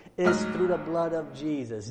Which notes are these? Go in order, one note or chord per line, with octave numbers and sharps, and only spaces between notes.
D2 G#2 F#3 D#5 F6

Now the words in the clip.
is through the blood of Jesus.